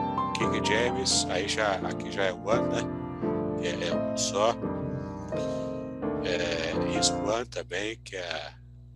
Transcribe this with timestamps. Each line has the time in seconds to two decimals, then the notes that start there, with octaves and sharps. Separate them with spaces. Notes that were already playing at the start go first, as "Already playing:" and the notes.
Already playing: F2 C3 G3 A#3 D4 G5 A5
0.18 C6
0.41 F2 C3 G3 A#3 D4 D6
0.64 A#5
0.87 G5
1.11 F2 D3 A3 F5
1.81 A#2 F3 A3 D4
2.51 F2 C3 F3 A#3 D4 D5
3.21 G2 D3 F3 A3
3.91 A2 A3 C4 D#5
4.62 F2 D#3 G3 D4
5.32 C3 D#3 A3 C4 D#5
6.02 D#2 D3 A3 D4
6.73 F2 D3 F3 C4
6.95 F5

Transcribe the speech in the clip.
King James, aí já, aqui já é one, né? É, é um só. É, is one também, que é